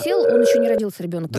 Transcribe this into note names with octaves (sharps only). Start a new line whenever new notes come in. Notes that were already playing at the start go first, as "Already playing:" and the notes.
Already playing: D5
A#4
C#5
B4
C#5